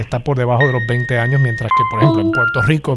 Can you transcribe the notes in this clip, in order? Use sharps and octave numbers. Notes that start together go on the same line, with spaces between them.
A#6
C6
E4
F6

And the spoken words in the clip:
está por debajo de los 20 años, mientras que, por ejemplo, en Puerto Rico,